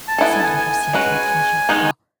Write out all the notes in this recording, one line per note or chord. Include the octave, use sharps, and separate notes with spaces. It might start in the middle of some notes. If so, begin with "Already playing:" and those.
A5
B3 E4 A4 G#5
G#5
A5
G#5
G#5
G#3 C#4 F#4 B4
D#3 G#3 B3 D#4